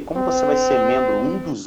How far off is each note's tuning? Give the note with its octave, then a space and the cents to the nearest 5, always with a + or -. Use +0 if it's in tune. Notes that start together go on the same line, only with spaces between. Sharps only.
C4 -30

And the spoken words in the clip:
como você vai ser membro um dos